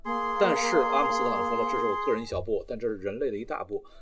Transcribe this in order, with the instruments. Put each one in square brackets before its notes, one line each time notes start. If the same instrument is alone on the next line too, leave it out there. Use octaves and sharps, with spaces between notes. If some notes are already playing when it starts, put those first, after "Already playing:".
[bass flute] A#3 [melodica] G#4 C6